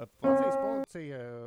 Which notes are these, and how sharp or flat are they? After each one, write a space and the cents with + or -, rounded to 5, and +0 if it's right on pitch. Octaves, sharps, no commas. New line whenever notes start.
C#4 -40